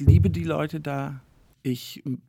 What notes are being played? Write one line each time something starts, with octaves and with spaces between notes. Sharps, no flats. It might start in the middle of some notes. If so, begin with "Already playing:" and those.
E2 G2 C#3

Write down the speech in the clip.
liebe die Leute da, ich